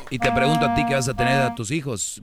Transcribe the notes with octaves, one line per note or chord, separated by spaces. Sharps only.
A#3
A#3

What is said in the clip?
Y te pregunto a ti que vas a tener a tus hijos.